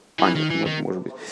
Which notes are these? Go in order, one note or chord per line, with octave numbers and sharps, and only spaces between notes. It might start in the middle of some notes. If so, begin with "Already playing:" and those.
E3
D#3
E3
D#3